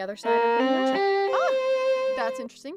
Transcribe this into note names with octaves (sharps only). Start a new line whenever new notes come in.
A#3
C4
G4
C5